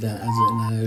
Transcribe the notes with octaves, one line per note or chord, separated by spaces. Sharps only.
G5
A#5
C6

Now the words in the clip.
dann also in einer